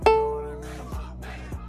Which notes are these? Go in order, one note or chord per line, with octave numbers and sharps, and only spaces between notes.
A4